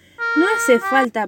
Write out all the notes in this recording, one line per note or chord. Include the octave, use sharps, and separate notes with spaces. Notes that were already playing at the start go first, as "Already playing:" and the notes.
A#4
G4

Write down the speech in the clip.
No hace falta